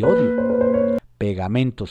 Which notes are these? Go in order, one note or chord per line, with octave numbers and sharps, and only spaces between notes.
A#3 B4
C5
B4
C5
C#5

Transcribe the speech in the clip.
odio. Pegamentos